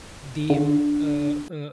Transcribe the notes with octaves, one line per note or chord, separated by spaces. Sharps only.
D3